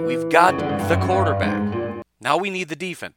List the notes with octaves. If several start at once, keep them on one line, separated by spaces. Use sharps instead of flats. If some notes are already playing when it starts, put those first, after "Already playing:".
Already playing: E3
C#3
D3
G#2
G2
F#2
F#2
G2
G#2
A#2